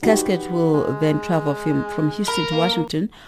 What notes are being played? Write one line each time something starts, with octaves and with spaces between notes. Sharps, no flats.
B3 D#4 F#4 G4
G#3
A#4 B5
A#3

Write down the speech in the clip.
casket will then travel from, Houston to Washington